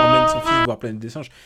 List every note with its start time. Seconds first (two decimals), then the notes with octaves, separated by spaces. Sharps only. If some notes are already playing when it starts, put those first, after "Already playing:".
Already playing: D#4
0.46 E4